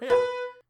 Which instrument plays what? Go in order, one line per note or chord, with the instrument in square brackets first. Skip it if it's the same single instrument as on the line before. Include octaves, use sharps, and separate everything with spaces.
[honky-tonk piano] B4